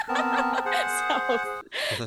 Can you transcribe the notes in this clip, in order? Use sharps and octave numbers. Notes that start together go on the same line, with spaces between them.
B3 C4 A#4 A5
G#4 C5 F#5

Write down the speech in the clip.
笑死！